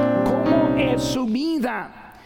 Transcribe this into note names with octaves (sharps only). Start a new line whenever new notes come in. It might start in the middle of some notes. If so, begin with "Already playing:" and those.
Already playing: A#2 C4 D4
G3
C2 C#4 D#4
C2